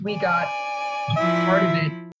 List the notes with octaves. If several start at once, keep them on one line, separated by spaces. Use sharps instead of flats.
D5 G#5
F3 E4 E5